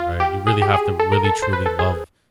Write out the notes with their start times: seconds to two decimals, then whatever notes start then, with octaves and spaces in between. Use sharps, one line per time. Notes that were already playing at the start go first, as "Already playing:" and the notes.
Already playing: F4
0.20 G4
0.47 G#4
0.62 G4
0.73 G#4
0.99 A4
1.12 A#4
1.24 A4
1.42 C5
1.53 B4
1.66 A4
1.79 G#4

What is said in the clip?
Right. You really have to really truly love